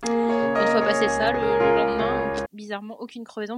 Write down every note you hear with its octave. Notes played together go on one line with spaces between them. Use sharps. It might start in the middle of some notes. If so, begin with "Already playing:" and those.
A#3 G#4
A#3
G#4 C#5
C#3
A#4 D#5
A#3
A#3 G#4 C#5
C#2
G#4
C#3
G#4
C#3 A#4
G#4
C#3 F4 A#4
C#2
C#2 G#4 C#5
C#2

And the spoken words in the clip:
une fois passé ça, le, le lendemain, bizarrement aucune crevaison.